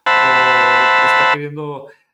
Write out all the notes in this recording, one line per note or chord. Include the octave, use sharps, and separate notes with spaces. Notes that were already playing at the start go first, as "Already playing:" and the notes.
C5 E5 F#5 A5 B5